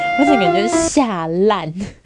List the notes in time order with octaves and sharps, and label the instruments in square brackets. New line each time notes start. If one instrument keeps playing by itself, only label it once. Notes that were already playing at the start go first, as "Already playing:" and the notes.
Already playing: [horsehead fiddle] F5
[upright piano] G4
F4
E4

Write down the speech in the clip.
我整个人就是吓烂，